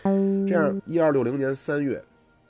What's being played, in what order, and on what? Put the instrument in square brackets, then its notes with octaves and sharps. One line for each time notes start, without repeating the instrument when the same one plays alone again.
[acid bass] G3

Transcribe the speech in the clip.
这样，一二六零年三月，